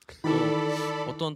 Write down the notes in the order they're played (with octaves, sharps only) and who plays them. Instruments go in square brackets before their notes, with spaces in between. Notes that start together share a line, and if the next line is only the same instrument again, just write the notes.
[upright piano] D#3 E3 [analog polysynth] A4 D5 B5